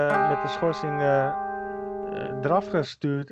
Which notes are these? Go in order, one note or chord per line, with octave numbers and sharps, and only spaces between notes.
G#3 G4